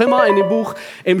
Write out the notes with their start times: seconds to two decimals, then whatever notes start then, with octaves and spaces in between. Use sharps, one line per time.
0.07 C#5
0.18 D5
0.29 B5
0.41 D5